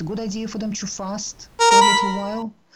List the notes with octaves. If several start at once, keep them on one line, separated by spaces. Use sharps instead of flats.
A#4
A#4
B5